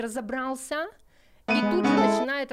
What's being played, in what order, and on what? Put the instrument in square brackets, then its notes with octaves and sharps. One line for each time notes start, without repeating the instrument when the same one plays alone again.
[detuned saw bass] A3 [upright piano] B3 D#7
[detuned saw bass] G#3
[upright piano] C#3 B3 C#4
E4 A4